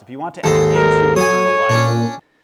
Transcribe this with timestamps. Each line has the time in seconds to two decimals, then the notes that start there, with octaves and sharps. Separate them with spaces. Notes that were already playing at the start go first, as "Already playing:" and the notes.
0.44 D#2 G#2 A4 C5
0.75 A#4
1.16 F#3 C#5 G#5 D#6
1.69 A#2 C#4 D4